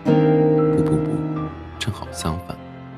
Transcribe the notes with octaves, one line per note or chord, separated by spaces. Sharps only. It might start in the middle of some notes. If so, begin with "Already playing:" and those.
D#3 A#3 C4 D4 D#4